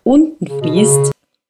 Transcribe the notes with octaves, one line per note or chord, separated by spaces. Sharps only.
C#3
B2
C#3